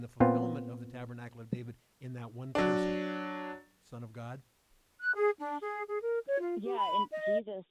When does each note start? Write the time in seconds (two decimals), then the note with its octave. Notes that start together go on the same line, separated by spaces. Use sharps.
0.20 A#2 B3 C4 F4
2.55 F#3 D4
4.99 F#6
5.15 G#4
5.39 D4
5.62 G#4
5.88 G#4
6.02 A#4
6.27 C#5
6.39 F4
6.64 G4
6.78 B5
7.12 D#5